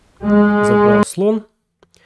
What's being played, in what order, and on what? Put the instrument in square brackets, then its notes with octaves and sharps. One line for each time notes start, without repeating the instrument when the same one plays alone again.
[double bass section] G#3